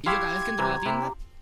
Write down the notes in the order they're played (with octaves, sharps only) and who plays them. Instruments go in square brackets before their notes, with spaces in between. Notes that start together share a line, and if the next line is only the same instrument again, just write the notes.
[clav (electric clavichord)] E4 E5 F5 [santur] G4 C6 C#6 [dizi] G#6
[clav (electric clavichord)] C3 E3 [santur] A#5
[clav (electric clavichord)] C3 E4